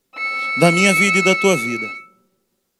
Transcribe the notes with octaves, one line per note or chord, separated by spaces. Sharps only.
E6 C#7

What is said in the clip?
Da minha vida e da tua vida.